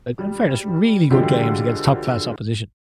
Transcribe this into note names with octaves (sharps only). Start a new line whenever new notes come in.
G3
D3 E3 F#3 G#3 F4 G4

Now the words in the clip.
like, In fairness, really good games against top class opposition,